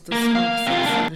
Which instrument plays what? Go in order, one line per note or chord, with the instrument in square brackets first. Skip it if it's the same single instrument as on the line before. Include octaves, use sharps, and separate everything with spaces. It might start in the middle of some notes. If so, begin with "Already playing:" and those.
[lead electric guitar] A#3
F5
C3 F4
A#3 D4